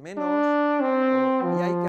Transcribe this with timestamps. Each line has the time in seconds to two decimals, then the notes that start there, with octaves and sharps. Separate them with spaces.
0.17 D4
0.80 C4
1.43 F3